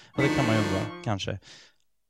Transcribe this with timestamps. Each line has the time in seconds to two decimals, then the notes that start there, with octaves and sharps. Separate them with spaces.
0.18 D2 D#3 F3 D4 D#4 C#6 B6 C#7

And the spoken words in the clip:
Ja, det kan man ju undra, kanske.